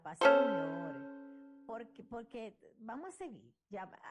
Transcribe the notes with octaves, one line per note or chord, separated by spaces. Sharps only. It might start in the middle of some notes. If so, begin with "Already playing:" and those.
C#4 A4 C5